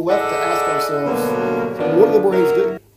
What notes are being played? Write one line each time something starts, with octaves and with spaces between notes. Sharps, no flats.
E4 G#4 A4 D5 D#5 F#5
B2 D3 F#3 G3 A#3 B3
D3 D#3 F3 A#3 B3 D4
F#3 E4 A#4